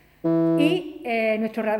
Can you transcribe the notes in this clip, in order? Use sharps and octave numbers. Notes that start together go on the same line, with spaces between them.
E3